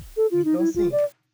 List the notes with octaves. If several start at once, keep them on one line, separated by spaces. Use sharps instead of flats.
A4
F4
D#4
E4
F4
D5